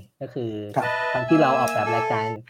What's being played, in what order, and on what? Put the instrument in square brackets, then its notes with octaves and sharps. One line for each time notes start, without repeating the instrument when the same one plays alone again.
[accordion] B4 D#5 [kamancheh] E5 [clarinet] A5
[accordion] A#3 E6 [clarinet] G#5
[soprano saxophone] A4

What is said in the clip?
ก็คือครับ ตอนที่เราออกแบบรายการ